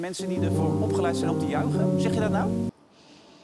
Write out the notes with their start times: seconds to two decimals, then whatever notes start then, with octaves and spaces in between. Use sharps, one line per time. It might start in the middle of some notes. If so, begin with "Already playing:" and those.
0.19 F#3
0.37 G2
0.54 D#3
0.71 G2
0.88 G3
1.05 C4
1.22 D#3
1.40 F#2
1.57 D3
1.74 F#3
1.91 F#2
2.09 G#1
2.26 F#3
2.43 A#3